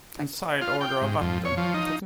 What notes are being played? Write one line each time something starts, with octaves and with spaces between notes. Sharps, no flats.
F4
G5
G#2
F2
C#5
F3
D#4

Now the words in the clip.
En side order av vatten. Tack så